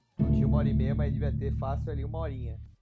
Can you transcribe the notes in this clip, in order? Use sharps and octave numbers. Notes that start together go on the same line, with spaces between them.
D1 C#2 A3